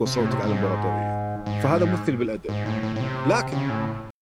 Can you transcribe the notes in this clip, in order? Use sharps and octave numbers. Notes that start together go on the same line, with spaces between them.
C3
A2
C3
G#2
G#2
G#2
G#2
A2
A2
A2
C3
C#3
A2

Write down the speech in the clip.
وصوتك على الإمبراطورية. فهذا مثل بالأدب. لكن